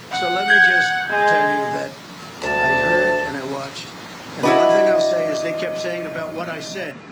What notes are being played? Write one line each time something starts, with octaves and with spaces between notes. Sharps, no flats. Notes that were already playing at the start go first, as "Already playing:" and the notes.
F#5
G6 G#6
G#3
D2 A5
D4 E4 F#4 B4 D#5 A5